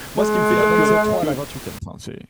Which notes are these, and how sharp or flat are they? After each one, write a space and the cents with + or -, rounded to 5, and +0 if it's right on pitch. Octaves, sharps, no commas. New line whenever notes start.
G#3 +35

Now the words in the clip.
Moi, ce qui me fait dire que. 27-3 à la 28e. Enfin,